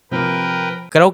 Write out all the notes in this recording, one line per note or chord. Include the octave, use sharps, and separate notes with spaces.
C3 F3 A#3 A#4 B4 G5